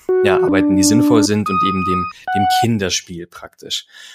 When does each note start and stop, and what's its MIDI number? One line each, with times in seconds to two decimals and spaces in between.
0.09 0.48 66
0.49 1.25 62
1.46 2.11 87
2.28 2.64 78